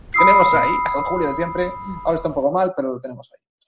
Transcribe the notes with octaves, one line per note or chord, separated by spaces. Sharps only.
B5 D#6 E6 C7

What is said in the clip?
Tenemos ahí al Julio de siempre, ahora está un poco mal, pero lo tenemos ahí.